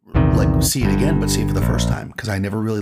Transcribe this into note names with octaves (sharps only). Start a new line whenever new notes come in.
A#1 E2 C3 D#3
G1 G2
A#1